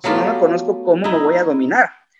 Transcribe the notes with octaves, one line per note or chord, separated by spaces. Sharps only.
F#3 A3 B3 F4 G4
D#4 E4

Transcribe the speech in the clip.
Si no me conozco, ¿cómo me voy a dominar?